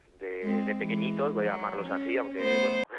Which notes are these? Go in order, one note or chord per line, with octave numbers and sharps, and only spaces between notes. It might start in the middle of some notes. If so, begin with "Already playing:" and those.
G#3 C4
E3 G#3
F#3
C#4
A3 B3 C5